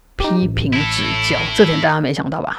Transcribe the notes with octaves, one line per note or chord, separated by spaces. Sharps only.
D#4 G4
A1
E4 A4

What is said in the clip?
批评指教，这点大家没想到吧？